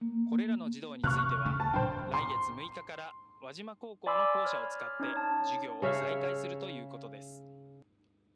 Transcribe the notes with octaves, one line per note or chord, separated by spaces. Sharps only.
A#3
C3 C#6 F6 F#6
D2 C#3 A3
A5
A2 F#3 D4 C5 G5
C6
D5 G#5 B5 C6 D6 E6
C#5 F6
C#4 D#4 C#5
A5
C#3 C#5 E5 F5